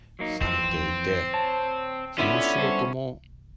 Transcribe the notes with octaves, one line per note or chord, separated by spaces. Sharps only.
F#3 A#3 D#4
F2 E3 C4
C#5 A5
D3 B3 C#4 E4 F4
G3 A4 C5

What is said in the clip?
されていてその仕事も